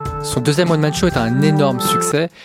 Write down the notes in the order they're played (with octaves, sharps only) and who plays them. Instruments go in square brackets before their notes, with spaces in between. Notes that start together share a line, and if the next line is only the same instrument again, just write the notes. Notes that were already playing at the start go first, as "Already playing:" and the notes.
Already playing: [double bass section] D3 [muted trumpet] A4
[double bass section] F3
[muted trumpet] G4
[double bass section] G3
[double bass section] F3 [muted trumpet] A4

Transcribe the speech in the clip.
Son deuxième One Man Show est un énorme succès.